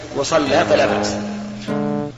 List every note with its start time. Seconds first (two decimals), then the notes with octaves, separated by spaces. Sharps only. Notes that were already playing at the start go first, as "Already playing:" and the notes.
0.46 G#2 E5
0.88 G#3 C5 G5
1.68 D3 G#3 A#3